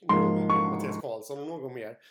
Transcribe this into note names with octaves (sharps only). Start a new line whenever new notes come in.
G#2 F3 A#3 C6
C#6